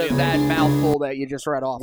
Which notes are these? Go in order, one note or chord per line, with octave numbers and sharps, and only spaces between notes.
C#2 C#3 G#3 B3
D4
C#2 C#3 G#3 D4